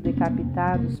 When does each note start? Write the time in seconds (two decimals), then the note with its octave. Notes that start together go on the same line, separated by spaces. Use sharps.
0.05 F2 C3 B3 C#4
0.17 B3 C#4
0.28 A#3 C4
0.40 F2 C3
0.74 C3 A#3 C4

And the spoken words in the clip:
decapitados